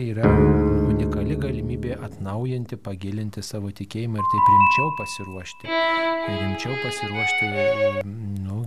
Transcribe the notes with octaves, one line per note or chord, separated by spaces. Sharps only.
D2 G#2
C6
B5
E7
E4
G#4
G#4
F#5
C#5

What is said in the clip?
yra unikali galimybė atnaujinti, pagilinti savo tikėjimą ir taip rimčiau pasiruošti rimčiau pasiruošti nu,